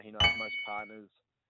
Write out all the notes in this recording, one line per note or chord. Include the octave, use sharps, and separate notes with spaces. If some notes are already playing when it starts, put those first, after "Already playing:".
C#7 F#7